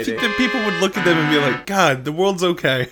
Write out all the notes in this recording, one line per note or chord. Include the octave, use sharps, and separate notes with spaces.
G#4 C5 D5
D3 B3 C4 D4